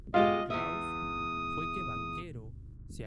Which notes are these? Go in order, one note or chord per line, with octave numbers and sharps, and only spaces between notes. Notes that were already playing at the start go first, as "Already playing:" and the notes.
B2 G#3 F4 G4 D#5
E2 C#3 E5 D#6